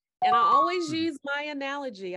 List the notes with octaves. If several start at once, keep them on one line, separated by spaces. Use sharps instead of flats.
F#5
D6
D6
C#6
D#6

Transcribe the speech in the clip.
And I always mm-hmm. use my analogy.